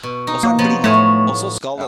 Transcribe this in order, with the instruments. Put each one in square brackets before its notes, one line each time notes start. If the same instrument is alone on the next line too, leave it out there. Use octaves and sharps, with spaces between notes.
[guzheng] B2
D#4
[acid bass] A#3
[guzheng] F3 F#3 B3
[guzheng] A2 C#5 G#5 [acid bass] A3